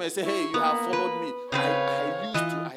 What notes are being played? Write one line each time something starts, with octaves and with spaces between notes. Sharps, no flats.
E4 C#6
A#3 B3
B4
C#3 C4 B4 C#5 F5
E3 F4 D#5